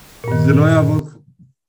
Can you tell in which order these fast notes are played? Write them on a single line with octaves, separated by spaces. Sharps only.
A#2 G2 D#3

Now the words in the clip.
זה לא יעבוד.